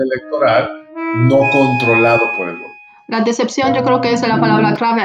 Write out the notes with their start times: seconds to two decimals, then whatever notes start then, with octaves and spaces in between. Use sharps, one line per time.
0.13 D#4
0.93 E4
1.42 G#5
1.92 G#5
3.62 B2 C4 B4 F5
4.06 F3 B3
4.31 D3 E4 F4
4.46 G3 G#3